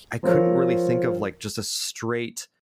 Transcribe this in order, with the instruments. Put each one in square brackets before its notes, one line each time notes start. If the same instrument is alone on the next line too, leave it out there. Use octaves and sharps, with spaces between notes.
[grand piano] F3 C4 F4 A#4 C#5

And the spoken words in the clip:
I couldn't really think of like just a straight